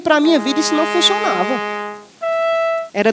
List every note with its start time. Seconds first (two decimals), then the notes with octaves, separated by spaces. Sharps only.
0.24 G#3
2.23 E5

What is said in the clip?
para a minha vida isso não funcionava. Era